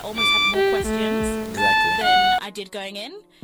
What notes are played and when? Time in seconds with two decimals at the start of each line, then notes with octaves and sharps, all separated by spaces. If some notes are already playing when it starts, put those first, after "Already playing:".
0.17 D6
0.56 G4
0.86 A3
1.59 A5
2.03 F#5